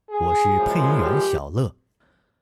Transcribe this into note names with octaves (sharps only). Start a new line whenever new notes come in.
G#4
F#2 C#3 F3 G#3
G4